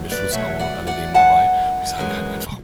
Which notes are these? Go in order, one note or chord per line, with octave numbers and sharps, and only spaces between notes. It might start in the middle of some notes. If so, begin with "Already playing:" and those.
Already playing: E2 F#3 A3
B4 D5
E2 B2 F#3 A3 C#5 E5
D5 F#5
D5 F#5
F#2 E3 G#3 F#5 A5
F#2 E3 G#3